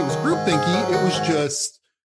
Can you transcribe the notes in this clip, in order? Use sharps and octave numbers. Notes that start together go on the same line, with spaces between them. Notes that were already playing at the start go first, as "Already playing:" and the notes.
Already playing: F#3 G#4
D#3
G#2
G#2 G#4
F#3
D#3 F#4
G#2